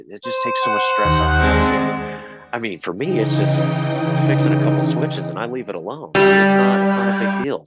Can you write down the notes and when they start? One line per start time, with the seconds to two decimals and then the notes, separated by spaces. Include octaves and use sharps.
0.24 C5
0.63 F#5
1.05 D#2
1.39 G#3 C4 D4
2.96 C#3 E3 D#4 D#5 G5
6.15 G3